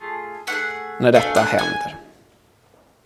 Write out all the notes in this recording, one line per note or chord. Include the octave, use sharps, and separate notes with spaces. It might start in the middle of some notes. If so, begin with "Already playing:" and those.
Already playing: A3 F4 G#4 A5
A3 D4 F#5
G#4
A3 D4 G#4 F5
F#5
G#5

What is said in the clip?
när detta händer.